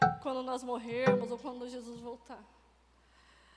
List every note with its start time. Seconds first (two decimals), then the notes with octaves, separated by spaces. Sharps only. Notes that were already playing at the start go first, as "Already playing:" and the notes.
0.02 A4 F#5 G5
1.07 G3 B4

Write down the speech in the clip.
quando nós morrermos ou quando Jesus voltar?